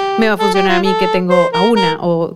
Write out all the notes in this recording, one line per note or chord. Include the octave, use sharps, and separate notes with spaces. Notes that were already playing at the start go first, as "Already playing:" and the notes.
Already playing: G4
A4
G4
F4
A4
C5
A#4
A#4